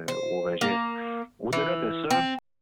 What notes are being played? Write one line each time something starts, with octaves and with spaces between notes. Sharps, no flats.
C5
A#3
E3
C4